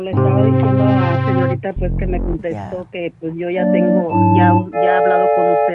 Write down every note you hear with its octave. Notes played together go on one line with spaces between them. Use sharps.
G#2 C3 C4
F1
F#3 A#3 D4 D5
G#2 F#3 D4 E4 A5
A4 D5 F5 G#5